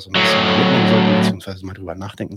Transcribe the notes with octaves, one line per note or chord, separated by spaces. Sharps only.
A2 F#3